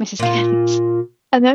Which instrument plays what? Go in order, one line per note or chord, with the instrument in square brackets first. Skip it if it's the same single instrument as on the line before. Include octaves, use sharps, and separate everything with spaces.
[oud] A#2 F4